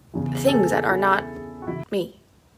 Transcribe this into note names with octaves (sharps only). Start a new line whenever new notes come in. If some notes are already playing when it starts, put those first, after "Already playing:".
E2 C#3 E3
A4
G#4
E4
F#4
C#3 E3 E4